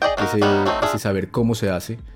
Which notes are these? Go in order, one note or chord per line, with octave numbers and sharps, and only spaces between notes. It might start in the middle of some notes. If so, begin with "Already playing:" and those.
G#4 D5 D#5 G5
A#3 D4 D#4 F#4 A#4
G3 A#3 B3 C#4 D#4
F#3 A3 C4 D4 D#4
D4 F4 G#4 E5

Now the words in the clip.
ese, ese saber cómo se hace,